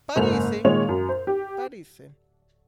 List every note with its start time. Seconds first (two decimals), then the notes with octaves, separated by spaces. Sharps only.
0.16 F#1 G#2 A4 C5 G#5 F7
0.64 A#2 D#3 G#3 C#5 F7
0.89 F#2
1.09 C5
1.27 G4